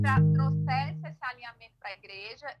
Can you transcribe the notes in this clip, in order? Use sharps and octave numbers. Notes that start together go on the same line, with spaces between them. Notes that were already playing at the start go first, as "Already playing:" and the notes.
Already playing: G#2
D#3